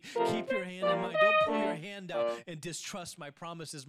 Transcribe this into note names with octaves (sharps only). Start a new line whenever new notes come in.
F2 C3 F3 A3 A#4
C5
A#2 G3 A#3 D5
D#5
D2 D3 A3
A#2 D5